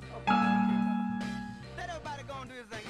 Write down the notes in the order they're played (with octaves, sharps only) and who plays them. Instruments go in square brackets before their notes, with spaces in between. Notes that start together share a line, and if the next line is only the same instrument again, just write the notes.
[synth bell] G3 A#3 [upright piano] G#5 E6